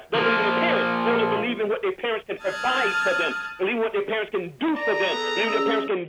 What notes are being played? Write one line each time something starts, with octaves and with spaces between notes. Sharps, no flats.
F3 A#3
A5 D#6 F6 F#6 G#6
D5 A#5 A#6
B3 G#4 A4 B4 D5
C#4 G#4 D#5 E6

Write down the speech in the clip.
don't believe in their parents. They only believe in what their parents can provide for them. Believe what their parents can do for them. Believe their parents can